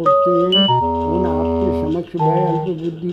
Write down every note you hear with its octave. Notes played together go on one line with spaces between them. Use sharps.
C#5 D#6
G3 F#7
B2 A#5
E2
D#3 A5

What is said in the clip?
उठते हैं उन आपके समक्ष वह अल्प बुद्धि